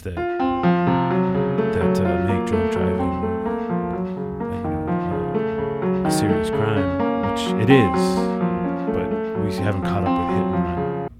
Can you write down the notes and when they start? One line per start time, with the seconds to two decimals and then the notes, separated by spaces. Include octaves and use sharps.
0.17 F4
0.39 C4
0.63 F3
0.87 C3
1.11 F#3
1.34 C#3
1.58 A3
1.81 F#3
2.05 F4
2.29 A#3
2.52 A3
2.76 F#3
2.99 C4
3.22 A3
3.46 A#3
3.70 F3
3.93 F#3
4.16 C#3
4.40 A#3
4.64 D#3
4.87 F3
5.11 C#3
5.34 A3
5.58 C#3
5.82 F#3
6.05 D#3
6.29 A3
6.53 C#3
6.76 C#4
6.99 A#3
7.23 A#3
7.46 F#3
7.70 C4
7.94 F#3
8.17 A#3
8.41 F3
8.64 C#4
8.87 A3
9.11 A3
9.35 F#3
9.58 C4
9.82 F3
10.06 C4
10.29 F#3
10.53 F3
10.77 C#3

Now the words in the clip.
that that uh, make drunk driving uh, you know uh, a serious crime which it is but we haven't caught up with hit and run